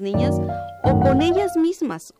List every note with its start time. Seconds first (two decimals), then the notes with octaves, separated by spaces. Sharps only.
0.14 F#2 D#3 F#3 A#3 D5
0.49 F5
0.84 G#1 F#2 D#3 F#3 A3 F#5
1.01 F#5
1.19 F#5
1.31 E5
1.37 F5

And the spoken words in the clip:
niñas o con ellas mismas.